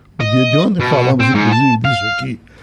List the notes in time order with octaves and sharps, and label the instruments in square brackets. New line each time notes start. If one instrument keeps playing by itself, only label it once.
[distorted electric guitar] D#5
B2
C4
G#2
A5
F5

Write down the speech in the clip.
o dia de ontem. Falamos inclusive disso aqui